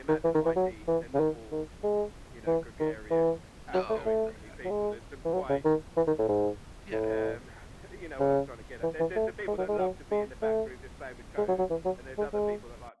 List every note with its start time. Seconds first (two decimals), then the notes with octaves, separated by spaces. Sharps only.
0.09 D#3
0.24 E3
0.35 D#3
0.45 E3
0.56 F#3
0.88 E3
1.14 C#3
1.20 D#3
1.52 D#3
1.83 G#3
2.47 E3
2.79 D#3
3.11 E3
3.74 F#3
3.90 A3
4.06 A3
4.65 F#3
4.70 G#3
5.25 E3
5.34 F#3
5.49 C#3
5.65 D#3
5.97 E3
6.07 D#3
6.19 A2
6.29 G#2
6.92 A2
8.19 C#3
8.83 E3
9.00 E3
9.16 A3
9.48 G#3
9.58 F#3
9.69 G#3
9.79 F#3
10.11 G#3
10.42 A3
11.38 G#3
11.49 F#3
11.59 F#3
11.70 E3
11.85 F#3
12.18 G#3
12.33 G#3